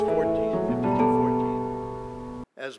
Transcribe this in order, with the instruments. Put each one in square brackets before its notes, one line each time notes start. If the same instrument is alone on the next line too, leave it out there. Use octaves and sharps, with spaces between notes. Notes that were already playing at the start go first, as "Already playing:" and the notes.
Already playing: [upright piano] A3 [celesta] G#4 G#5
[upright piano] E3
A2
A3
F#3
B2
[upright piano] G3 [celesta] A5
[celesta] A#5
[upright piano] B2 [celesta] A4 A5